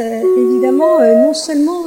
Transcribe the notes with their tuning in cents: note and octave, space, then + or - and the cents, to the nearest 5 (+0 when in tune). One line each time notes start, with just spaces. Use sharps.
F#4 +5
D#5 +30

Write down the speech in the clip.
euh, évidemment, euh, non seulement